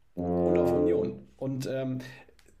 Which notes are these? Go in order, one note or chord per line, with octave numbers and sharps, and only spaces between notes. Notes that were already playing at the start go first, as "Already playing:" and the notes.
F2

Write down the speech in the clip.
und auf Union. Und ähm,